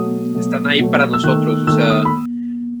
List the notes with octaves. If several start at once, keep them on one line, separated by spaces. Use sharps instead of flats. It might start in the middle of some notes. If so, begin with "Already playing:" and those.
Already playing: B2 F#3 A3 D#6
B2 F#3 A3
B2 F#3 A3
E6
D#3 A3 F#6
D#3 A3 E6
D#6
B5